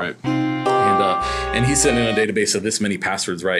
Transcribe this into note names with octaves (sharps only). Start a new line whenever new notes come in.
C3 C4 D#4 F4
G4 B4 D#5 A#5
B1 G#3 C#5
F#4 D#5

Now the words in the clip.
Right. and uh, and he's sitting in a database of this many passwords, right?